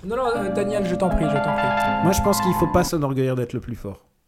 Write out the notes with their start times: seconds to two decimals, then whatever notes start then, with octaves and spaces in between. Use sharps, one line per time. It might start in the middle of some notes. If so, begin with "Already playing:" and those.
0.25 G#5
0.34 B2 G#3 B3 D4 D5 F5
1.04 F5
1.10 D3 G#3 C4 E5 G#5
1.23 D5 F5
1.36 F5 A5
1.48 G#5 B5
1.58 F5 A5
1.71 G#5
1.77 F5 A5
1.86 A2 G#3 C4
2.25 C6
2.32 B5
2.40 A5
2.47 G#5 B5
2.62 D3 F3 B3 D4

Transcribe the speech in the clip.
Non, non, euh, Daniel, je t'en prie, je t'en prie. Moi, je pense qu'il faut pas s'enorgueillir d'être le plus fort.